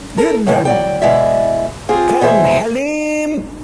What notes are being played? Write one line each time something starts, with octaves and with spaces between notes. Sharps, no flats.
A4 A#4
D#2 A2 C#3 E3
F#3 D5 G5
B2 G#3 E4 D5 E5
C4 F4 G4 G#4
D2 B2 E3 G#4 C5 E5